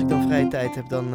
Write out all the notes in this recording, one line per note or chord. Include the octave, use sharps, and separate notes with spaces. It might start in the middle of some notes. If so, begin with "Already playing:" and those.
Already playing: F2 C3
G4
F4
D4
F4